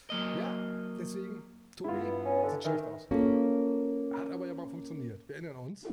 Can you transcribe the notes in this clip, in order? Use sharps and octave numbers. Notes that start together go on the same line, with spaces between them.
F#3 A#3 D#5
G2 B3 E4 F4
C#4
D3
D#3 E3 A#4
A#3 C#4 F4 A4